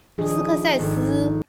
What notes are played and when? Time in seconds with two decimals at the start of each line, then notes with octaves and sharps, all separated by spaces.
0.18 D#1 F3 D4 G#4
0.79 G#1 A4